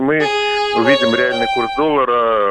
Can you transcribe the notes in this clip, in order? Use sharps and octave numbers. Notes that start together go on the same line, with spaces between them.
G#4
C#5
G5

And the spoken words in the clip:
Мы увидим реальный курс доллара